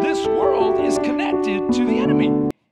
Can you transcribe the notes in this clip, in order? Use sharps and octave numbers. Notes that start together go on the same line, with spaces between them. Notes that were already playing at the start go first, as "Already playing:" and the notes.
Already playing: E4 G4
A4
G4
F#4
D4
D4
F#4
B3
A3
D3
D3